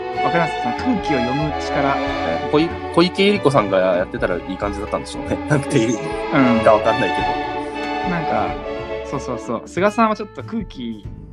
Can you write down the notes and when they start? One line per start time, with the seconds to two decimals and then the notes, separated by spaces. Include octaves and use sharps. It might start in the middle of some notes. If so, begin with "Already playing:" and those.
Already playing: B3 F#4 A4
0.17 F#5 A5
0.61 D4 G#4
1.05 E5 G#5
1.50 C#4 E4 G#4 D5 F#5
2.39 D4 F#4 A4
3.28 B3 D4 G#4 B4 D5
4.17 D4 G#4 C#5
4.62 B4
5.06 D4 G#4
5.51 C#5
5.95 A3 E4 G#4
6.40 C#5 E5
6.84 D4 F#4 A4 F#5 A5
7.73 A3 D4 G#4 F#5 A5
8.18 D5 F#5
8.62 A3 D4 A4 C#5 E5
9.07 C#5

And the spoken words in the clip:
わかります？その空気を読む力、ね、小い小池百合子さんがやってたらいい感じだったんでしょうね。なんていううん、かわかんないけど。なんかそうそうそう菅さんはちょっと空気